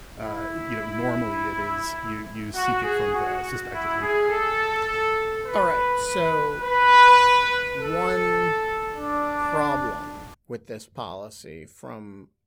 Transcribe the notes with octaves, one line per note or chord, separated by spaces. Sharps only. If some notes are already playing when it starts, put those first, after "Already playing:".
E4
F#4
G#4
F#4
E4
G#4
A4
B4
B4
A4
D4